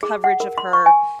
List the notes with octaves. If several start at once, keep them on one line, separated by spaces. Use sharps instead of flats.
G#4
F#5
A#4
C6
C#6
G#5